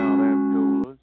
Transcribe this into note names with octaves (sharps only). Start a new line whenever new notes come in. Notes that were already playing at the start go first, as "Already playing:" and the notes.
Already playing: G#3 C#4 F#4